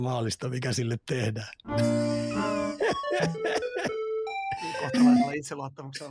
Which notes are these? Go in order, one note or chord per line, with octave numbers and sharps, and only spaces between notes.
A#2 D4
G#3 D4
C#6
D5
E3
A4
B4
A4
G5
A5
C5
B3
F5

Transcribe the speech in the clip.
maalista, mikä sille tehdään. Kohtalaisella itseluottamuksella,